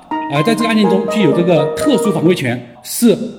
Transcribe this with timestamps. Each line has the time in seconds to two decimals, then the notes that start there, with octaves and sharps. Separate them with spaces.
0.11 D#4 A#5
0.36 C6
0.48 D#4
0.60 C6
0.84 A#4 G#5
1.08 D#5
1.20 A#4
1.32 D5
1.56 A#4 D#5
1.81 D#5
1.93 A#4
2.05 D6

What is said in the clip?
而，在这个案件中具有这个特殊防卫权，是